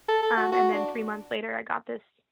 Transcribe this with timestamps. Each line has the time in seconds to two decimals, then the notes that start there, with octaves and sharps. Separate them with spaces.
0.09 A4
0.22 A4
0.37 F#4
0.52 F#4
0.73 D4